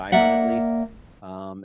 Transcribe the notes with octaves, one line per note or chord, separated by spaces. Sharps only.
A#3 D5 E5 F#5